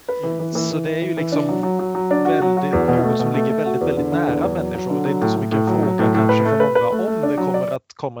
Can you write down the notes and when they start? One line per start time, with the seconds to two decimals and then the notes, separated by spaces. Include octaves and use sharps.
0.08 B4
0.23 E3
0.39 E3
0.55 E3
0.71 E3
0.86 E3
1.02 E3
1.17 E3
1.32 D4
1.49 F#3
1.63 F#3
1.79 F#3
1.95 F#3
2.11 D4
2.25 F#4
2.42 F#3
2.57 F#4
2.73 E2
2.88 B2
3.03 A3
3.19 B2
3.34 A3
3.49 A3
3.66 F#4
3.81 E2
3.97 D3
4.12 D3
4.27 E2
4.43 E2
4.58 F#3
4.74 F#3
4.90 D3
5.05 F#3
5.21 A2
5.36 A2
5.51 A2
5.67 F#3
5.83 F#3
5.99 A2
6.14 A2
6.29 B4
6.45 A3
6.60 B4
6.75 B4
6.92 A3
7.07 A3
7.23 D4
7.38 F#3
7.54 D5